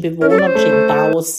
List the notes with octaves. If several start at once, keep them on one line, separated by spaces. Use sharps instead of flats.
C#4 A#4
A4
C#4 D5
C5
A3
A3
A4